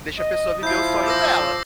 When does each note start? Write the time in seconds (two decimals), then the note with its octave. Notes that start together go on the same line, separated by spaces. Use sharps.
0.19 D#5
0.63 F3 E4 G6 C7
1.06 D6 E6 A#6